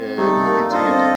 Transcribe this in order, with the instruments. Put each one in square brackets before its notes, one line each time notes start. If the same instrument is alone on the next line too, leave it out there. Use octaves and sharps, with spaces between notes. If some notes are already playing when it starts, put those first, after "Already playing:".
Already playing: [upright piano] C4
[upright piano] G3 [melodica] A3 D#4 A4
[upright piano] A#3
[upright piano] D4 [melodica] F4 A4 C5 D#5
[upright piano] C4